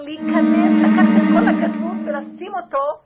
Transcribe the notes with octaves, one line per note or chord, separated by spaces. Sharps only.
G3 A3 A#3 D4 D#4